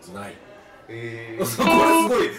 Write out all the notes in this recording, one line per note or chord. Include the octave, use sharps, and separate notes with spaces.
E4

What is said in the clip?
ない。へそう これすごい。